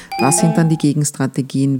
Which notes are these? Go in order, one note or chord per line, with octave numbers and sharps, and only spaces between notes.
G5
F3 G#5
A3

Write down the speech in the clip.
was sind dann die Gegenstrategien?